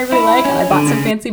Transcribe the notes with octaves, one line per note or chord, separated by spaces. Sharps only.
E4
C#4
D3
C#3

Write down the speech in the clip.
really like and i bought some fancy